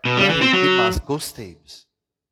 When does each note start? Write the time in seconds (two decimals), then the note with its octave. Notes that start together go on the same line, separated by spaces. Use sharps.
0.05 B2
0.17 G3
0.29 E3
0.41 C4
0.53 F#3